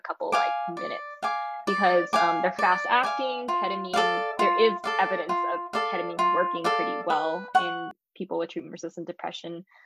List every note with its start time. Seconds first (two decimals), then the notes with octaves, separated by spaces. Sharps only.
0.32 F5 G#5 D6
0.77 D5
1.23 F5 G#5 D6
1.67 D5
2.13 F5 G#5 D6
2.59 D5
3.03 F5 G#5 D6
3.48 F4
3.93 A4 D5 F5
4.39 F4
4.84 A4 D5 F5
5.29 F4
5.73 A4 D5 F5
6.19 F4
6.64 A4 D5 F5
7.10 B4
7.55 F#5 C#6